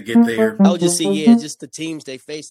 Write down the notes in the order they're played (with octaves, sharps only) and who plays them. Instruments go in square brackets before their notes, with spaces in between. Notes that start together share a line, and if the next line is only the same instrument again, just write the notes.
[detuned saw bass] A#3
A3
G3
F3
G3
A#3